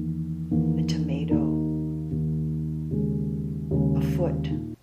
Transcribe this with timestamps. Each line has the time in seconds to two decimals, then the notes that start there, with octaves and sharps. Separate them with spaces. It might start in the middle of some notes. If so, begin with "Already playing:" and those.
Already playing: E2 D#3 A#3
0.51 E2 D#3 A#3
1.31 D#2 D#3 A#3 D#4
2.11 D#2 D#3 A#3 D#4
2.91 D#2 C#3 G#3
3.71 D#2 C#3 G#3
4.50 A#2 A#3 D#4